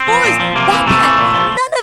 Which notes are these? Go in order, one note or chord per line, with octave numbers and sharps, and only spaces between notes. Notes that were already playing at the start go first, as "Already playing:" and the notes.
Already playing: C4
F3
A#2
F3
C3 A#3
E3
C3 A3
E3
A#2
F3